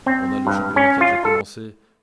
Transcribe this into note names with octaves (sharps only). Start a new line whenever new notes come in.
C4
G2
C#4
F4
A4